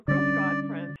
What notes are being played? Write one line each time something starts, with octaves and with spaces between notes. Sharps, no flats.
D3 G3 C#4 D5